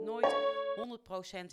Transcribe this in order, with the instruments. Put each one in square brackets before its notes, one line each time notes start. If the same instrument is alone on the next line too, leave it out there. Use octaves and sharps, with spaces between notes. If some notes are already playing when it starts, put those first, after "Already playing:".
Already playing: [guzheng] A3 D4
[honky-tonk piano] C#5